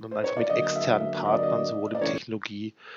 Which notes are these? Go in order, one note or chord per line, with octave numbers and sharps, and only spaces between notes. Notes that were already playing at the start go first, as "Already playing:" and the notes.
C5
C#5
D5
D3 F#3 A#3 D#5
E5
E5
D#5
D5
D#5
D5
E3 A3 C#4 C#5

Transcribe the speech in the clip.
dann einfach mit externen Partnern, sowohl im Technologie-